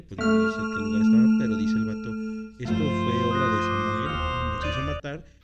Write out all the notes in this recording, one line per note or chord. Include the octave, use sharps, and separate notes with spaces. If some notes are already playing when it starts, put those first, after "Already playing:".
A3 F6
G2 F3 A3 F4 C5
D#6 F#6 A#6
D6 D#7
E1 D#2 C5 F6 C#7 F7
D5 G6 A6 D#7